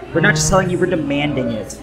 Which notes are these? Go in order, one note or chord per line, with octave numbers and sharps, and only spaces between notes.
D#3